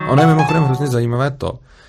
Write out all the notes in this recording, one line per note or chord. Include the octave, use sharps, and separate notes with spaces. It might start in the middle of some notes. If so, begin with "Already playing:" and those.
Already playing: D#3 F#3
F#5
G#5
A5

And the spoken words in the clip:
Ono je mimochodem hrozně zajímavé to,